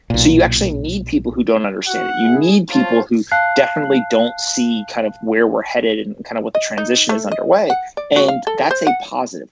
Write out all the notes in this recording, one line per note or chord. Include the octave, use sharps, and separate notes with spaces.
B1 A#2
F#4 F#5
E4 G#4
F4 C5 C#5 A5
F5 A5 F#6 C7
D#5
D#4
A3
D#5
F#5
D5
F#4
F5
A4
C5
F#5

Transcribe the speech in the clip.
So you actually need people who don't understand it. You need people who definitely don't see kind of where we're headed and kind of what the transition is underway. And that's a positive.